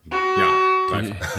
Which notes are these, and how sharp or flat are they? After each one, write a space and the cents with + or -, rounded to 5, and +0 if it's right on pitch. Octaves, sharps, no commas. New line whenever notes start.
F#4 +25